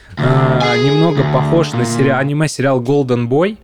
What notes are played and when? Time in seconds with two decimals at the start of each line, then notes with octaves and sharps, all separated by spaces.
0.19 D2
0.62 G#4 G#5
1.17 D2
1.74 A#2